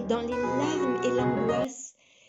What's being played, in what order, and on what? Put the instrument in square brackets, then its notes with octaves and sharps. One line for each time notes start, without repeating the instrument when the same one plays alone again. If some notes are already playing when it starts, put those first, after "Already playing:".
Already playing: [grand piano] D#2 D#3 C#4
B4
B2 F#3 B3 G#4
F#4
F#4
F#4
C#2 C#3 F#3 G#4
C#5
D#5